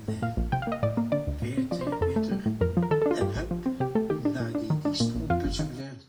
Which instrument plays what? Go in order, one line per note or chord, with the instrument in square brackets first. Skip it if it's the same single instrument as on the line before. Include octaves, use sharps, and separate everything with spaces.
[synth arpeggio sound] A2
A#2 F5
A#1
C3 G5
F5
A#3 D#5
A2 D5
A#3
D3 D5
D2
A2
C4
F3 D5
C5
D4
A#4
F2 A4
A3
G3
A2
F2 A#4
F3
A#4
D#3 A4
A4
D4
F4
G2 G4
A1
F3
C4
C3 G4
A3 A4
D#3 G4
D4
A#2
D4
D#3
D4
A#2
A#1
F2 F4
G1
D#3